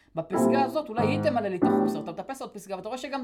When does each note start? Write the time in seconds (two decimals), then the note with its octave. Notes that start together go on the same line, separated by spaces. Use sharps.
0.33 A#2 G3 C4 E4 A4
0.98 G#2 D#3 G#3
1.62 A2 F#3 B3 D4 G4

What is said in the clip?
בפסגה הזאת אולי היא תמלא לי את החוסר, אתה מטפס עוד פסגה, ואתה רואה שגם